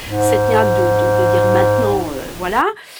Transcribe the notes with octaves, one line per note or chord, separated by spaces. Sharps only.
G#2